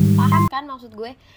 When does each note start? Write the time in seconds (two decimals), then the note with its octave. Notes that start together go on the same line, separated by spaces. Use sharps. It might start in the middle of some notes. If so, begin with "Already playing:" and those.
Already playing: G#2 D#3 G3
0.32 C6